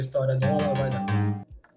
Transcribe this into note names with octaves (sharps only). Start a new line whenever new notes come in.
G2
F2
F2
G2
G#2